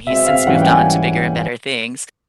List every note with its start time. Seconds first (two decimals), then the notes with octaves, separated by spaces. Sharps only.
0.07 B2 G#3 C4 E5
0.26 F5
0.47 G#2 E3 G3 A#3 C#4 F#5
0.62 G5
0.66 G#5